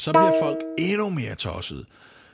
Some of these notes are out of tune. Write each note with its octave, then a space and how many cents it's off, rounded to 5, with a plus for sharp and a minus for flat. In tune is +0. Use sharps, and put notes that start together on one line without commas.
E4 -40 A#4 +5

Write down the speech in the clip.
Så bliver folk endnu mere tosset.